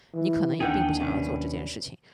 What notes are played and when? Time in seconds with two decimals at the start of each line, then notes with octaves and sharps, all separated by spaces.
0.14 E3
0.60 D#2 D4 D#4 G#4 F#5 G5 G6
1.00 C3 C#4 D4 B4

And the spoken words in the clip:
你可能也并不想要做这件事情。